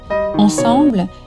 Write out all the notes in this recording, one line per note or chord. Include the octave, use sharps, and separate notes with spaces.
G3 D#5
D#3
B2 C#5